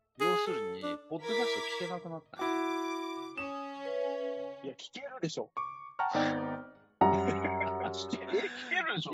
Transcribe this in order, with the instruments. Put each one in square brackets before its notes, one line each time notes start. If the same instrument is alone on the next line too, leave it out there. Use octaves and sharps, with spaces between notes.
[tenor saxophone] G#4
A4
D4
[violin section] E4 A#4 D6 G#6 B6
[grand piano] E4 F#4 [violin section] D6
[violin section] C#4 [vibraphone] D#6 [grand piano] E7
[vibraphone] B4 E5
[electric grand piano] C#6 D6
F#5 G5 A5 A#5 C#6 F6
G#1 B3 D#4 B4 D5 G5
[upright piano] F#2 G3 F#5 A#5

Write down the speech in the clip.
要するに、ポッドキャスト聞けなくなったんよ。いや、聞けるでしょ。聞け、え、聞けるでしょ？